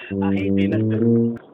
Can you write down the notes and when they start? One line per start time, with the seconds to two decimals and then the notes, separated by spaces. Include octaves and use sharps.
0.10 G2
0.40 G2
0.70 A2
0.99 A#2